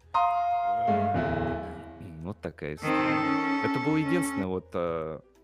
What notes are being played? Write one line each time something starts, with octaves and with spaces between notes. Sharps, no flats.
F5 A#5 C6 D#6
G2 G#3 A3
D1 E2 E4
D#3 C4 A4
C#4
C#4